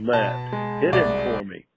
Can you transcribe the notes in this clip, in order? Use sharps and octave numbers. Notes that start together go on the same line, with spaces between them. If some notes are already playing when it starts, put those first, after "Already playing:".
B2 A5
G#3
C2 D5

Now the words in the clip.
Matt, hit him for me.